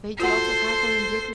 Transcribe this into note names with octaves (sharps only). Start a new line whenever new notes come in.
F4 F#4 A4 C5 F#5 C6